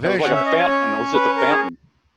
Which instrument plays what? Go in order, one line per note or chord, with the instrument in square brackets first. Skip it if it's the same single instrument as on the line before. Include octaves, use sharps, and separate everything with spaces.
[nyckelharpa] C#4 [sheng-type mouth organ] F#5
[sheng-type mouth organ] E5
D#5
C#5
[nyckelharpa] C#4
[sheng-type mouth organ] B4
A#4
G#4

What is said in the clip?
version it was like a fountain. It was just a fountain.